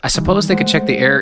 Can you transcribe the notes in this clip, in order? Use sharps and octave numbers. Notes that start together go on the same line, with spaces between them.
D#3 E3 G3
G#3 A3 C5 F#5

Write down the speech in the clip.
I suppose they could check the air